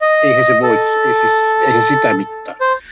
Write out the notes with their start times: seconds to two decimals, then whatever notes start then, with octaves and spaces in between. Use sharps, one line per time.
0.01 D#5
0.63 A4
2.61 C5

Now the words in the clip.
eihän se voita, ei, siis, eihän sitä mittaa.